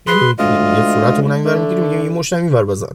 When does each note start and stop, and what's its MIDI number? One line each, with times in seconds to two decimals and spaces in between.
0.07 0.28 68
0.07 0.31 71
0.07 0.31 84
0.39 1.33 38
0.39 1.59 56
0.39 1.20 65
0.39 1.20 75
1.45 2.18 50
1.45 2.01 57